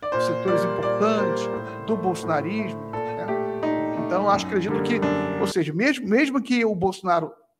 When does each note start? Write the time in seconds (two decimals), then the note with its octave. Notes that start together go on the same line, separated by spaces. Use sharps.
0.03 D5
0.12 A#2 C5
0.48 G3 A#3 D5
0.83 A#2 D5
1.18 G3 A#3 C5
1.53 A2
1.88 A3
2.23 A2
2.58 A3
2.93 A#2 A4
3.28 A3 G4
3.62 A#2 D#4
3.97 A3
4.33 F#2
4.68 D3 G3 A#3
5.02 F#2 D4